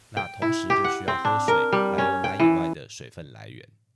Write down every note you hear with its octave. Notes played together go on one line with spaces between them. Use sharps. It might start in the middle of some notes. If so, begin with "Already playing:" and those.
G5
E4
G4
F#5
C4
D4
A#4
G3
C#4
G5
E3